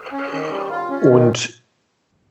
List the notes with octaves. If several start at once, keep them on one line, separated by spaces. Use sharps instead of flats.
C#4
D#3
G3
F4
C#4
D#3